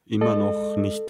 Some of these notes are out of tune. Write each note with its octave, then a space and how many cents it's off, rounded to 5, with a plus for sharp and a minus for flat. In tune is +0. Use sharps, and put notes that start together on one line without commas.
G#3 +0 A4 +0 D#5 -35